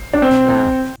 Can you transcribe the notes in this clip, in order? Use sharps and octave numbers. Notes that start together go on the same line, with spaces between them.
D4
C4